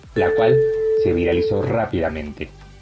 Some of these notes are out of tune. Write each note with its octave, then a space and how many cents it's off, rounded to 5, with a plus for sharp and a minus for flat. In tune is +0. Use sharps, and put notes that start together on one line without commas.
A4 +0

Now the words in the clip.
la cual se viralizó rápidamente.